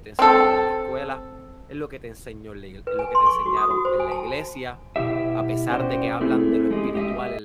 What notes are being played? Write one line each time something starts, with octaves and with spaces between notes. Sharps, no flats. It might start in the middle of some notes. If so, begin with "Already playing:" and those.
C4 A4
B4
G#5
C6
C#6
F#4
D#6
F#4
C5
G#5
A5
B2 E4 G4 E5
C#4 F#4 C5 D5 G5
A3 C4 E4 G#4
G#3 C#4 G4 G#4 D#5
G4 D#5 E5